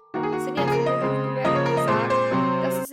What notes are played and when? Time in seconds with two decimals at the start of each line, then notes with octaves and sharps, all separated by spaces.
0.14 D#3 A#3 F#4
0.23 G#4
0.32 F#4
0.57 C#3 F3 A#3 G#4
0.67 G#4
0.72 A#4
0.86 D#5
1.01 C#3 G#3 C4
1.44 C#3 F3 A#3 D#5
1.55 C#5
1.66 A#4
1.77 D#5
1.87 A#2 G#3 C4 C5
2.10 C5
2.31 C3 F#3 C4